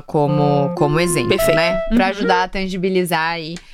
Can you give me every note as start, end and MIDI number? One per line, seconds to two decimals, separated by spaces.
0.25 0.76 53
0.77 1.37 65
1.38 1.94 76
2.24 2.41 70